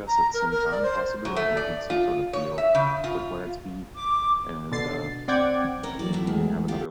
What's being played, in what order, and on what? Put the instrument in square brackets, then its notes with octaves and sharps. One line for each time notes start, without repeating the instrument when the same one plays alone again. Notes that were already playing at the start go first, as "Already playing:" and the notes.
[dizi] A#5
A#4
A#4
D5
C5
[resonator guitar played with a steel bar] F#3
A3
D5
F4
C#5
E5
C#3
F4
[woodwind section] D6
[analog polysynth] B2 D3 A6 C7
C4 D5 F#5 G5 D6 G#6
[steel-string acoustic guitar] C#4 E4 A#4
[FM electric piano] E3 F#3 [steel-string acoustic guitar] D5
[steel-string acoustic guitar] A2 E4
[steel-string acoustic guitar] E2 [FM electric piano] G#3 A3
[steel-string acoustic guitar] D3 F4 G4